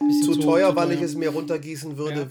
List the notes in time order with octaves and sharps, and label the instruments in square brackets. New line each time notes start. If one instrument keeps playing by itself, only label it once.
[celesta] D4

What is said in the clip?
zu, zu, teuer, zu, weil ich es mir runtergießen würde ja.